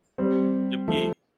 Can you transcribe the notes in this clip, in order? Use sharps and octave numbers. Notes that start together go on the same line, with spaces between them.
G3 C4
F3 A3